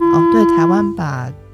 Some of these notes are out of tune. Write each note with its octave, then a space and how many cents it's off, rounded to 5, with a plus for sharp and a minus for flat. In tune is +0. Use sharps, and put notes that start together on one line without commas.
E4 +40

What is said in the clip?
哦，对，台湾把